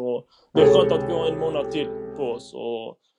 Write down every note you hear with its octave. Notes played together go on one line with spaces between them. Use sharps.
C#2 C3 G#4 A4 C#5